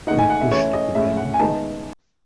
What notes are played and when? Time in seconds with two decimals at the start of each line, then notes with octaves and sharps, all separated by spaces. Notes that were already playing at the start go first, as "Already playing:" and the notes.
0.07 D#3 A3 D#4 F#5
0.18 G#5
0.30 F#5
0.41 E5
0.51 E3 A3 C#4 E4 C#5
0.73 D#5
0.95 A2 G#3 C#4 E5
1.17 F#5
1.34 G#5
1.39 D#3 G#3 B3 D#4 A5